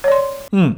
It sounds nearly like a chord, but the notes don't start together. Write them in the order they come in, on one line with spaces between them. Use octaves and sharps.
C#5 D5 C6